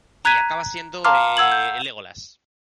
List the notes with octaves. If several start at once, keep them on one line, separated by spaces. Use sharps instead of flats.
A#5 F#6 G#6 B6 D#7
F5 A5 A#5 C6 D6 F6
F#5 E6 G#6 F#7
G6